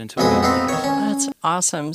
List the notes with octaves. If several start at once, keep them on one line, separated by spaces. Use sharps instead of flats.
B1 F2 G#3 B3 D#6
B3 C4 D#4 F5
D#3 C#5
C#4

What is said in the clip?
into a better use. That's awesome.